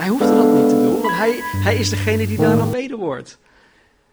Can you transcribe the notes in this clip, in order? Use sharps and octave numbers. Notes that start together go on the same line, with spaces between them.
G#3 B3 D4 A4 B4 F5
B5 G#6
G2
A2 D#3 A3 A#3